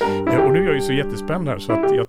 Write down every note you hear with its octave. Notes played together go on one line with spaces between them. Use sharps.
G2 G3 A#4
E4
G4
E4
G4